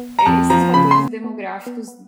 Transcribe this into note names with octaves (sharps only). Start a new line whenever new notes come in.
A#5
F2 A5
F3 A#5
C#3 B5
C6